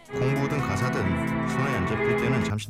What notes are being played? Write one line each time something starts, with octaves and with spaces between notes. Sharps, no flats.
C3 E3 A3 G#4
F#4
E4
F#4
G#4